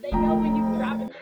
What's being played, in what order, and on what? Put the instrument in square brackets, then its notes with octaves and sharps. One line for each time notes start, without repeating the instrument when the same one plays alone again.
[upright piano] F2 G5 A#5 [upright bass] D3 A3